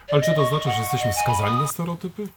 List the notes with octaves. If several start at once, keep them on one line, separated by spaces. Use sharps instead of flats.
D5
D#5
C#6
C#6
F#5
D#5
G#5
B5
D#6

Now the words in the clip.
Ale czy to oznacza, że jesteśmy skazani na stereotypy?